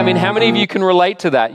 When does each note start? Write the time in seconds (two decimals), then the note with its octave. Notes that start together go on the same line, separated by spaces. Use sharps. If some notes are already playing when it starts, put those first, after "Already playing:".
Already playing: A#2 G#3 G#4
0.37 C3 F3 A#3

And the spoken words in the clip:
I mean, how many of you can relate to that?